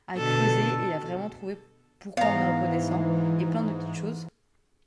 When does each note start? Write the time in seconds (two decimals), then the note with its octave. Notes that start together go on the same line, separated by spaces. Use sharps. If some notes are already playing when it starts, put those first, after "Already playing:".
0.17 B2 D3 A4
2.17 G#2 E3 B3 F5 A#5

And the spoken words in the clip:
creuser et à vraiment trouver pourquoi on est reconnaissant et plein de petites choses